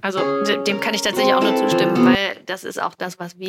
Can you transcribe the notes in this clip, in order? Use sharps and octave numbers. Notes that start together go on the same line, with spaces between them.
C#4 G#4
A#4
C4 F#4
C4 E4 A4 B4
E3 F3
C3 B3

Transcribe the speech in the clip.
Also dem kann ich tatsächlich auch nur zustimmen, weil das ist auch das, was wir